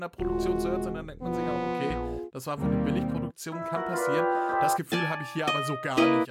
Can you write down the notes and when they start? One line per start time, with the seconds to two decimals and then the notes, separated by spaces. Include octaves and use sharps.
0.19 D#1 C3 G#3 F4 F#4
1.22 E2 G2 B2 F3 B3
1.90 A#1 F4 G#4
2.59 D#2 B2 G3 A#3 C4
3.52 E4
3.76 F#4 A#4 F#5
3.93 F4 B4 D5
4.12 G4 C#5
4.35 D#5
4.49 G4 A4 C5
4.92 D5 G#5 A5
5.47 D#5
5.97 A#3 E4 B4 D#5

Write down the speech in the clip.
der Produktion zu hören, sondern denkt man sich auch, okay, das war wohl eine Billigproduktion, kann passieren. Das Gefühl habe ich hier aber so gar nicht.